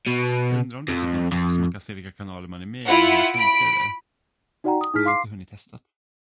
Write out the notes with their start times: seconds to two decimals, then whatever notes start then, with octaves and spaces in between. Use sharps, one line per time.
0.07 B2
0.89 F2
1.32 F2
2.88 E4 F4 F#5
3.35 B5 D7
4.64 D#4 F#4 D5 F#5 G5 A#5
4.81 D#6
4.94 D#4 E4 G#4 F6 B6
5.05 F5 C6 D6 C7